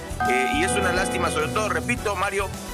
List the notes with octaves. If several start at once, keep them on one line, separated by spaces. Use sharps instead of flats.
A#3 F#5 G#5 D#6 G6
F2 B4
B2 B3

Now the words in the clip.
Eh, y es una lástima, sobre todo, repito, Mario,